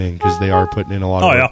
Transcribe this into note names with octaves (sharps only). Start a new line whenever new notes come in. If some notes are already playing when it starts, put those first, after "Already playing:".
G#4
G#4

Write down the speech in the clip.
in because they are putting in a lot of Oh, work.